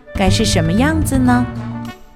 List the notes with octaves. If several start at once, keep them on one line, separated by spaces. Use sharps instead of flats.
G2
G2
G#2
A2
A2
E2
F2
A2
A#2
A2
A#2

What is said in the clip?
该是什么样子呢？”